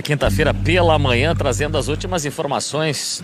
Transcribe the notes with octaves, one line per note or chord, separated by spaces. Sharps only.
F#1 G2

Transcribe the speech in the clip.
quinta-feira pela manhã trazendo as últimas informações